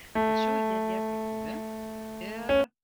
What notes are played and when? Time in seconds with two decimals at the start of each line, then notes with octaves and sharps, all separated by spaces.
0.15 A3
2.49 C#4